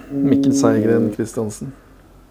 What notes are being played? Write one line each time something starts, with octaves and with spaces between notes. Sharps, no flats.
C#3
G#2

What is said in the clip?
Mikkel Seigren Kristiansen.